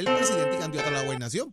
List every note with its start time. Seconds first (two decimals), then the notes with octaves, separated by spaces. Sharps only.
0.06 C4 A4
0.78 A4 G5